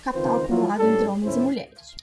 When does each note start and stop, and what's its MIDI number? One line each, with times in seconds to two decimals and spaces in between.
0.13 0.44 37
0.13 0.44 51
0.13 0.44 60
0.13 0.44 65
0.13 0.44 71
0.13 0.44 72
0.49 0.67 53
0.49 0.67 54
0.49 0.67 64
0.49 0.67 65
0.79 1.07 45
0.79 1.07 55
0.79 1.07 61
0.79 1.07 62
0.79 1.07 69
1.24 1.46 39
1.24 1.46 45
1.24 1.46 61
1.24 1.46 64
1.24 1.46 72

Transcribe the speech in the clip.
capital acumulado entre homens e mulheres.